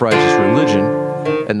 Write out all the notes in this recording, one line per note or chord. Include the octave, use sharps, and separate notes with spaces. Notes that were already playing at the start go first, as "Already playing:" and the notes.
D3 F3
D#3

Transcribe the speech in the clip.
righteous religion And